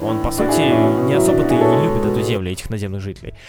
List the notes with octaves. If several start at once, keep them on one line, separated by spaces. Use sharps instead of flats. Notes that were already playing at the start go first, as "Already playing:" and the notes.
Already playing: E3 D4
A2
A2
A2 D4 F#4
E3 E4 G#4
D4
A2 C#4 E4
B2 C#4
B2
F#3 E4
F#3 D4
B2 D4 F#4
E4 G#4
B2 A4 C#5
G#3
G#3
B2
G#3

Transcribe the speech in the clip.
Он, по сути, не особо-то и любит эту землю, этих наземных жителей.